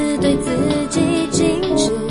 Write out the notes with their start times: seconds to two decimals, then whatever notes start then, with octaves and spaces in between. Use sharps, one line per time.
0.17 E2 C#3 F#3
0.55 E2 C#3 F#3
0.93 E2 C#3 F#3
1.32 E2 C#3 F#3
1.70 C#3 G#3 D#4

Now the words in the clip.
对自己矜持，